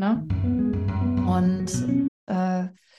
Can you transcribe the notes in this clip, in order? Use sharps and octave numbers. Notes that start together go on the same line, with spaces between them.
D#3
F#2
B3
G#3
F#2
F#2
B3
F#2
F#3
F#3
F#3
B2
C#4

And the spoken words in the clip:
Ne? Und äh,